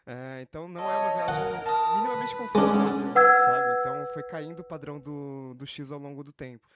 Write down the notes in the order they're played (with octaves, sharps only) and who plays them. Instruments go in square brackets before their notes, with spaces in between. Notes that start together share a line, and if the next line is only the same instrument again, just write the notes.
[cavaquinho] A4 [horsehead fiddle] C#5 D#5
[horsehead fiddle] A#4 [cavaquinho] D#5 [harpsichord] F#5
[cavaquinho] A5 D#6
[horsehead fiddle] B4
[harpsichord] G#3 D4 [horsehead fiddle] C#4 F#5 [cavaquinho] D5 D#5
[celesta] B4 F#5 E6 G#6